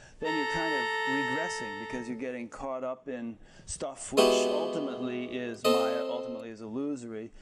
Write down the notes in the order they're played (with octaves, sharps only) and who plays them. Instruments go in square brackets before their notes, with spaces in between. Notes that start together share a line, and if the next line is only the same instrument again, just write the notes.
[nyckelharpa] A4 A#5
[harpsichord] G#3 B3 E4 F#4 G4
C4 A4 D#5